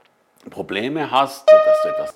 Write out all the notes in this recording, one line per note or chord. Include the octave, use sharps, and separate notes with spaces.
D#5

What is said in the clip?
Probleme hast, dass du etwas